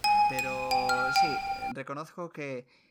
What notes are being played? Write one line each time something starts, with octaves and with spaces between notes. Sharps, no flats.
G#5
D#7
G5
F6
G5